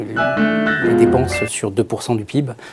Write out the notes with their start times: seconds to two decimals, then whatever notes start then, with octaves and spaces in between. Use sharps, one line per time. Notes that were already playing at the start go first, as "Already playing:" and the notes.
0.16 D5 E5 G#5 E6 F#6
0.37 A3 D4 F#6
0.66 E6 F#6 G6 A6 A#6
0.82 B2 F3 G#3 F4
1.06 F2 F#4
1.30 D5 C7 E7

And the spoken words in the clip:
les dépenses sur 2% du PIB